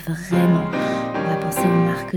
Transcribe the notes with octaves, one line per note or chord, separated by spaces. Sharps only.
C#3 F3 G#3 C4
A#2 G3 C4 D#4
D#3 G3 C#4 G4
A#2 G3 C4 G4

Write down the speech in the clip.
vraiment. On va penser aux marques